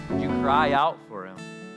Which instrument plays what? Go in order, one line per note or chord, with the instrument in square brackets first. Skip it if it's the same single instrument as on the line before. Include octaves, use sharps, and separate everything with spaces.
[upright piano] F#2 C#3 F#3 C#4 F#4 [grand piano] A3
[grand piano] B3
B3